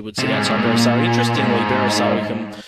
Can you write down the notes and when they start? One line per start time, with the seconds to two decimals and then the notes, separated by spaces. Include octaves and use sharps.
0.19 C3
0.32 G#2
0.45 G#2
0.58 A#2
1.36 G#2